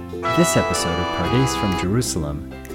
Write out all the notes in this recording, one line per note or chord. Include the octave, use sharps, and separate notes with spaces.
E3 B3 E4 E5
D5
G#4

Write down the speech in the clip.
This episode of Pardes from Jerusalem